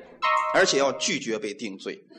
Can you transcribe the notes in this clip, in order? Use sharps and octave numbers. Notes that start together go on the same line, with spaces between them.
D#5 A#5 C6 C#6 E6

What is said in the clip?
而且要拒绝被定罪。